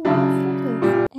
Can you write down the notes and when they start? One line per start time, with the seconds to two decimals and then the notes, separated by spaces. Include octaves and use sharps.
0.05 C#3 F#3 D4 E4
0.82 A#2 G3